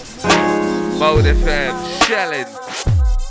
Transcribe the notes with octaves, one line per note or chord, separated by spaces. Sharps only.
F3 G3 G#3 D#4 F4 C#5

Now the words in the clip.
Mode FM, shelling.